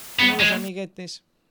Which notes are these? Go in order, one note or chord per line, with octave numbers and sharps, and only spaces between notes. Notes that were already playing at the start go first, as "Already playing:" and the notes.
B3
G#3